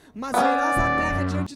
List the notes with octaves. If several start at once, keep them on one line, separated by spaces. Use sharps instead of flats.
B3 C#4 D5
D#1
F#2